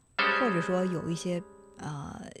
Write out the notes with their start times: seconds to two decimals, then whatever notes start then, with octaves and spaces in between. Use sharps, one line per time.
0.19 G3 G#3 C#4 A4 C5